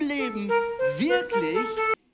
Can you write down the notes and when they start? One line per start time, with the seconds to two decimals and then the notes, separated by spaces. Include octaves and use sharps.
0.18 A4
0.49 A#4
0.79 C5
1.09 B4
1.31 A#4
1.54 A4
1.76 A4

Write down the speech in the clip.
Leben wirklich